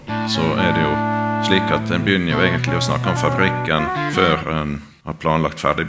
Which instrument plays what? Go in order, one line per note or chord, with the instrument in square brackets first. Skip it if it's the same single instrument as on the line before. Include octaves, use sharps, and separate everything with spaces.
[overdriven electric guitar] A2 [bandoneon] D4
[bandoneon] C#4
D4
[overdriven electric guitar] B2 [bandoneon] A3
[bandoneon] C#4
F4
D4
C#4
D4
F4
F#4
[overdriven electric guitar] D3 [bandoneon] F4
[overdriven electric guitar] F#3 [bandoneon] F#4